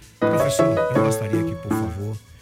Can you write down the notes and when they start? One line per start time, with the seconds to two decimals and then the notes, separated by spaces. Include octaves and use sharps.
0.22 A2 B4 D#5
0.33 D#5
0.40 C#5 E5
0.59 E3 C#5 E5
0.77 B4 D#5
0.95 A2 A4 C#5
1.33 E3
1.71 A2